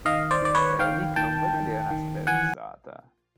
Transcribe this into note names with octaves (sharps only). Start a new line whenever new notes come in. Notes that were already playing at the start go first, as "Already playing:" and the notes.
D#3 D#5 F5
C5 D5
D#3 D5
B4 C#5
D#3 F5 G5
D#3 G5 A5
D#3
D#3
E3 F#5 G#5